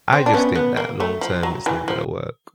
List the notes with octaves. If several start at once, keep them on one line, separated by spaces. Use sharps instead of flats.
C4
D4
B3 C#4
B3
A#3
A3
F3
F#3
E3
F3